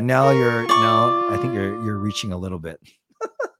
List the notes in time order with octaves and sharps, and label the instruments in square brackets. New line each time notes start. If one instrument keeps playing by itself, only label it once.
[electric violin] A#4 C#6
[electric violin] F4 [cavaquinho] D5 C#6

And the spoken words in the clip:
Now you're now I think you're you're reaching a little bit.